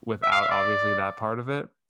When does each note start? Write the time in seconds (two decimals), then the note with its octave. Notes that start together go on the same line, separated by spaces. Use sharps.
0.23 E5
0.32 F5
0.41 E5
0.51 D5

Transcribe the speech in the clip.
without obviously that part of it,